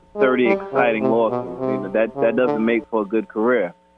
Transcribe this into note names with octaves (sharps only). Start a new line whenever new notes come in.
G#3
G3
C#3
C3
B2
C3
C#3
D3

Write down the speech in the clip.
30 exciting losses. You know that that doesn't make for a good career.